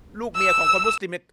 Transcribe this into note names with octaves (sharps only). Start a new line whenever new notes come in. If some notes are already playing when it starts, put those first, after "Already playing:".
E6